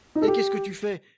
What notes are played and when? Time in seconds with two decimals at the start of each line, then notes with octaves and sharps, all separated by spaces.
0.15 D#4
0.22 A4
0.28 G4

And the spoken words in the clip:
Et qu'est-ce que tu fais?